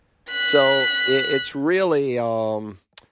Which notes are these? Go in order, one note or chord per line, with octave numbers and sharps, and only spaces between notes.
F#6 B6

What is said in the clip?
So it's really um,